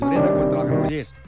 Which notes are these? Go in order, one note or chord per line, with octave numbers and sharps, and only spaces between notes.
C#4
C3 D#3 G3 D4
C3 D#3 G3